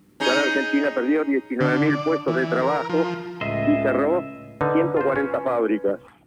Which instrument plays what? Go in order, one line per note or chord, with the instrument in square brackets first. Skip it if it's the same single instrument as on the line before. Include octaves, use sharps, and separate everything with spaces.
[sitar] C#4 D#4 G#4
[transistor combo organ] D3
D5
E3
A#4
F3
[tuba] C#2 [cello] A2 C#3 [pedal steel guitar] D#5 E5 C6
[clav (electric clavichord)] D3 D#4 [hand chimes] B4
[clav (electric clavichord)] F4 C5
C#4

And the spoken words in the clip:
ya la Argentina perdió 19 mil puestos de trabajo y cerró 140 fábricas.